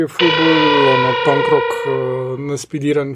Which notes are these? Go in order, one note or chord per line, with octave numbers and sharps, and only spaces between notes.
A#4 B4